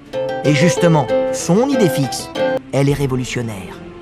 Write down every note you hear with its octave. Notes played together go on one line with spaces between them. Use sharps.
C3 A4
G4
G3 C4 C5
B4
C3 A4
G3 C4
E2
D3 F3 C4
E2 G4
E4
D3 F3 C4 D4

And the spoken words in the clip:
Et justement, son idée fixe, elle est révolutionnaire.